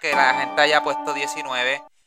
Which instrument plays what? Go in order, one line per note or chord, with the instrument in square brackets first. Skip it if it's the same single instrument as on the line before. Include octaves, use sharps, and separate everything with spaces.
[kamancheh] D4 [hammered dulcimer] D#5 G5 [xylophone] A5 B5 [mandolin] D6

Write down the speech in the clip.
que la gente haya puesto 19,